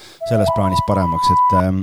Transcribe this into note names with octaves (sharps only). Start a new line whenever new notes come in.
E5
B5
B5
B5